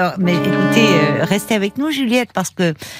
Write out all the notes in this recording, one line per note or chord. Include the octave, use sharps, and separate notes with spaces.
C#3 G#3 D4